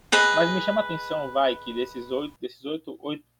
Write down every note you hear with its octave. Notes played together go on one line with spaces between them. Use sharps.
G#4 B4 D#5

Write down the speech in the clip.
Mas me chama a atenção, vai, que desses oito, desses oito, oito